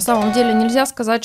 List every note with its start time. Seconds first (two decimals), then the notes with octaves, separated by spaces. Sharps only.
0.08 D#5
0.15 G#5
0.21 F#4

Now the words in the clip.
самом деле нельзя сказать,